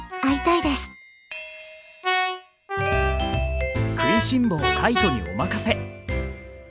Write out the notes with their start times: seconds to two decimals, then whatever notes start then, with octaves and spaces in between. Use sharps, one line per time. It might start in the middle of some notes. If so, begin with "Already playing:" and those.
0.12 F#4
2.06 F#4
2.70 G4
3.99 E4
4.63 F#4
4.96 F#4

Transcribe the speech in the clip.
会いたいです食いしん坊カイトにお任せ